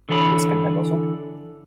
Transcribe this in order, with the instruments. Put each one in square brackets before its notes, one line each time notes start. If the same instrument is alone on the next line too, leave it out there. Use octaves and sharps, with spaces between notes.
[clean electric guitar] D3 E3 A4 C#5 B5